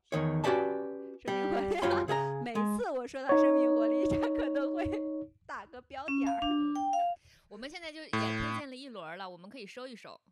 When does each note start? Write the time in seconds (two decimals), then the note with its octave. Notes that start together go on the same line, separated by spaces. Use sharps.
0.12 E2 D#3 C#5
0.44 C#4 F#4 G4 B4 D5 A5
1.28 G3
1.82 F#2 G3 F4 C#5 B5 C6
2.08 C#3 G#4 E5 A#5
2.55 G#3
3.29 D#4 C#5
6.08 C#4
6.27 F5
6.42 D4
6.76 G5
6.93 F5
8.13 A2